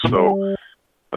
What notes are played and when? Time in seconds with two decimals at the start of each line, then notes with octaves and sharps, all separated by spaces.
0.04 A#2
0.10 B2
0.15 G3